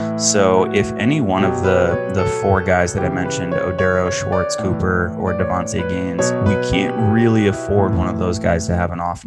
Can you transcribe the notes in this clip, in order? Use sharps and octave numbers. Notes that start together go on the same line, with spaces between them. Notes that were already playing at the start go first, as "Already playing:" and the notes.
Already playing: A2 E3 E4
F#4
B2 F#3 G4
B4
C#5
A4
C#3 E3 G4
B4
C#5
C#5
C#5
D5
A2 E3
D5
C#5
B4
B2 F#3 C#5
B4
G4
G4
E4
A2 E3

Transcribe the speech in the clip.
So if any one of the the four guys that I mentioned, Oduro, Schwartz, Cooper, or Davonte Gaines, we can't really afford one of those guys to have an off